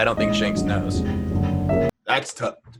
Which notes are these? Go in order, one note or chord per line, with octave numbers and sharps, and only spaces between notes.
A#1 G#2 E3 G#3 C#4 D#5
G1 F#2 D3 F3
E2 C3 F3 G#3 C4
F#1 F#2 D3
C#3 F3 A#3 E5